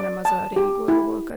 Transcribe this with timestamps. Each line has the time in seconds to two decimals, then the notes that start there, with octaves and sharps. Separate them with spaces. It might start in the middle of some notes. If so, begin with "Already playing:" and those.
Already playing: D5
0.25 A5
0.56 G4
0.88 E4